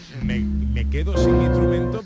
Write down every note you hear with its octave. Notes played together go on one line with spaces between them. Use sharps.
C#2 D#3
B1 F3 C5